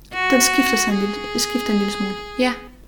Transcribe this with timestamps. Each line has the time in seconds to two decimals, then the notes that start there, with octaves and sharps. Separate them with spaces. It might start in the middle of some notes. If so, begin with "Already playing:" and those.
0.13 F#4
0.94 G#4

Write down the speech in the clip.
Den skifter, sig en lille, skifter en lille smule. ja.